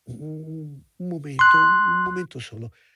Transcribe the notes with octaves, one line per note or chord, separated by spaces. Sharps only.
C6 F#6